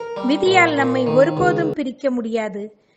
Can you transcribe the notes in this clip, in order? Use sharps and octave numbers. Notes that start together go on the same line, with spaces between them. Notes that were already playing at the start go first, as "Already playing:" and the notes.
Already playing: A#4
G3
A#2
A#2
D#3
C#2